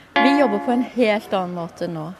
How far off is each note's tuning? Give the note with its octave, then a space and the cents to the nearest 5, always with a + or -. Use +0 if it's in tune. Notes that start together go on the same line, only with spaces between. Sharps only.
C#4 +35 F4 +0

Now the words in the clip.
Vi jobber på en helt annen måte nå.